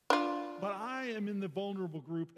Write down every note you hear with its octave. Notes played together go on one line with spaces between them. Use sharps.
D4 F4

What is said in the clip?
but I am in the vulnerable group.